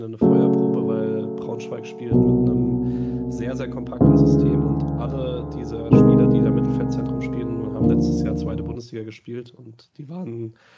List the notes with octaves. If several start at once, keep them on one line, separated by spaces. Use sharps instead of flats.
C#3 F#3 A3
C2 B2 F#3
D2 C#3 E3 G#3
C2 C3 D#3 G#3 B3
D#2 D3 F3 A#3